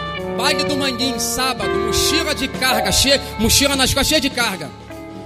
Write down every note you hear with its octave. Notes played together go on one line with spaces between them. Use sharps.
F#3
A#3
F4 G4
C#5 D#5 F#5 G5